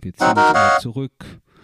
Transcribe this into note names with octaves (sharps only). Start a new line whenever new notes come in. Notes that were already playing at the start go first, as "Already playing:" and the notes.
F#3 C4 D#4 F#5
D#4 F#4 A#4
C#5 D#5 F5 F#5